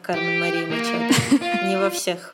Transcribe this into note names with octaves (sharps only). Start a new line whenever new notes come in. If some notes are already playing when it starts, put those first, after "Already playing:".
G4
A#3
F4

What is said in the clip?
Кармен Марии Мачадо. Не во всех.